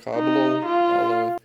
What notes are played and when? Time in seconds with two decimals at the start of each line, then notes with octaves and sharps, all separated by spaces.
0.16 D#4
0.65 F4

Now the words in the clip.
káblov, ale